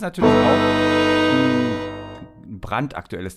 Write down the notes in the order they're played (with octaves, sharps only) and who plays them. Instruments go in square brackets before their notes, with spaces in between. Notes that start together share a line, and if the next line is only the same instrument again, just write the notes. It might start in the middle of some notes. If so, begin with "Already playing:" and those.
[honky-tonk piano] G1 A4 E6 [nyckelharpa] D#4 A#5 [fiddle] B4